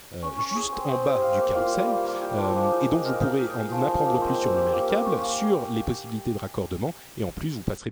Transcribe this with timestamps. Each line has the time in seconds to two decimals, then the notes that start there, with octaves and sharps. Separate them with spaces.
0.22 C#4
0.38 C#4
0.55 G#4
0.72 C4
0.89 C4
1.06 G4
1.22 F5
1.38 A#3
1.55 F4
1.72 G3
1.88 G3
2.05 A#3
2.22 G4
2.38 F3
2.55 G#3
2.71 D#4
2.88 D#4
3.05 A#4
3.21 D#4
3.38 D#4
3.55 G#4
3.72 F3
3.89 F3
4.05 A#3
4.21 C4
4.38 C4
4.55 G4
4.72 A#3
4.88 A#3
5.05 C#4
5.22 A#3